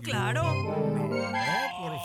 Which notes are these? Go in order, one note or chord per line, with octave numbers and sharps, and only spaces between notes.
B2
G2 C3 C6 D#7
D#3 G3 G#3 A4
G3 A#3 C5 F6 C#7
G5 A5 B5 G6 G#6 C7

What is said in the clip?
claro. No, por